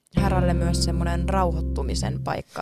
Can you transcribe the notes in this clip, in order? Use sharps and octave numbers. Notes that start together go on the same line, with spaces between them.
C2 F3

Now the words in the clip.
härälle myös semmoinen rauhoittumisen paikka.